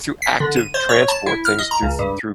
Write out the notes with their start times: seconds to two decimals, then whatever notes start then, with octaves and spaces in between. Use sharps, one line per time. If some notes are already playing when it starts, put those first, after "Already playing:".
0.22 B6
0.40 D3
0.56 D#7
0.74 C5
0.89 C#5
1.08 A5
1.26 E4
1.45 F6
1.59 D#5
1.71 A#5
1.83 C#2
1.99 G2